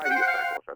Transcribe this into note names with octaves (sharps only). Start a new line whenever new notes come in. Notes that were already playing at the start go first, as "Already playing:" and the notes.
F#5
G5
C5
F#5
F5